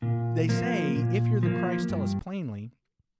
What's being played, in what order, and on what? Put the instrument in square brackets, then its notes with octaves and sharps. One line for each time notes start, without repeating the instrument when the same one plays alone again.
[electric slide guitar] A#2
F3 A#3
A#2
F3 A#3
G2